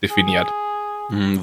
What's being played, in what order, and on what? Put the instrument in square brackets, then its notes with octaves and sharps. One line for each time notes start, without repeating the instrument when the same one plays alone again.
[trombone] G#4